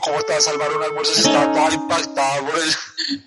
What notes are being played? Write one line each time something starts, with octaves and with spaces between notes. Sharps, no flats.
A4
C#4 D#4